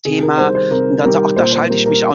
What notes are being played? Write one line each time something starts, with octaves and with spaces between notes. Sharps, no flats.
C3 G#4
A#4
D#3 G3 C5
C5
C3 A#4
D#3 G3 A#4
A#2 C5
C5
G3 A#4
A#4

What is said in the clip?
Thema und dann so, ach, da schalte ich mich auch